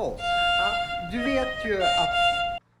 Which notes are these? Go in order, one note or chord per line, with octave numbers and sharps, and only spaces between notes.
F5
D#5
F5
F5